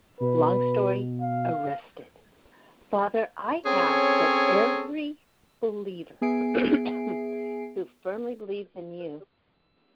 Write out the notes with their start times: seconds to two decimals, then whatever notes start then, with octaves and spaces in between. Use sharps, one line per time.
0.20 B2 B4
1.22 F5
3.66 C4 C#4 G#4 A4 C#5
6.21 B3 G#4 E5 G#5 C7 D7